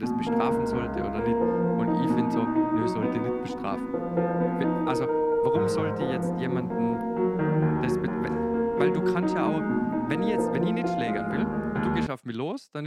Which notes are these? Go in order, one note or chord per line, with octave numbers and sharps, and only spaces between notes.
B2
A#3
C#2
C#2
F4
A#3
F3
A#3
D#4
B2
D#4
D#4
F#3
B3
F#4
B3
B3
F3
F3
B3
D#4
A#4
A#4
A#4
G#2
G#2
F3
B3
F#3
A#3
A#3
F#3
D#3
D#2
F#3
D#2
A#3
A#3
F#3
F#3
D#4
G#3
B2
D#4
A#3
F3
F4
F4
G#3
D#2
G#3
D#2